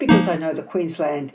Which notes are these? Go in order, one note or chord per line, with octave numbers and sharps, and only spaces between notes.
F3 A#3 D#4